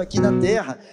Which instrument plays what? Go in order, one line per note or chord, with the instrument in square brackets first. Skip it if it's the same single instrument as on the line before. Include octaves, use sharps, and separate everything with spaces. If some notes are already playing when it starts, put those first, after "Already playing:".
[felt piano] B2 [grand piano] F#3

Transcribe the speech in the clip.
aqui na terra.